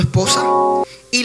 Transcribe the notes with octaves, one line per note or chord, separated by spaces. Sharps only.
B2 G#3 C#4 C#6
B5
A#5
A#5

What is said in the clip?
esposa y